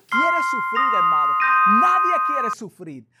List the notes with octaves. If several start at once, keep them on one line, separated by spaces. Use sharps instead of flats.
C6 F6 C7 G7
C6 D#6 A#6 F7
C6 D#6 G6 A#6 D#7